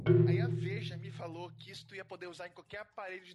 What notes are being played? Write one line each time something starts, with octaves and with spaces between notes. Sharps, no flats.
A#2 D#3 E3 F4 F#4